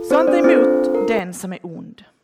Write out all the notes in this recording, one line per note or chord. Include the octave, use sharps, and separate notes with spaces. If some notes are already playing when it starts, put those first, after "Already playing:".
Already playing: F4 A4
C4 C5
D4 D5
C4 D4 F4 A4 C5
A#4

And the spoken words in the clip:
så inte emot den som är ond.